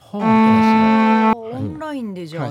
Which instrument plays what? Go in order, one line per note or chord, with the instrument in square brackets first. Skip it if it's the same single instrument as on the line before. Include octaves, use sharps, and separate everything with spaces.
[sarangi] A3